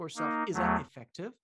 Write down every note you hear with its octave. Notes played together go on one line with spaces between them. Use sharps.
A#3 D#4
E2 F#3 A3